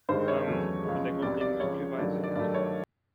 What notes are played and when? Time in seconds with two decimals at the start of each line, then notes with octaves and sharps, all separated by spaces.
0.09 G2 D#3 G#3 C5
0.28 C#5
0.46 E2 C#3 F#3 A3
0.84 C#2 C#3 F3 G#3
1.22 C2 B2 G3 D5
1.41 D5
1.60 C#2 C#3 F3 C#5
1.98 G2 D#3 F#3 A3 D5
2.24 D5
2.35 G2 D#3 F#3 A3 D5
2.54 C#5